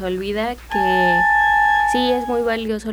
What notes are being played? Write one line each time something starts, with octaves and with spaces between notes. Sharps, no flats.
G#5 A5